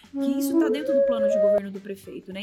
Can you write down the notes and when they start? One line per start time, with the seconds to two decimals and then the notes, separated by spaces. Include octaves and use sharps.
0.13 C#4
0.28 C#4
0.42 C#4
0.52 E4
0.62 A4
0.71 C5
0.85 C#5
1.00 C#5
1.14 C#5
1.29 D#5